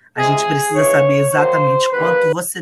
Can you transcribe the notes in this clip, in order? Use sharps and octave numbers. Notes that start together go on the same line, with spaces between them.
C3 F3 G#3 G#4
C#3 E3 G#3 C#5
D#3 F#3 A#3 C5
D3 G3 A#3 B4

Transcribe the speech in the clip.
A gente precisa saber exatamente quanto você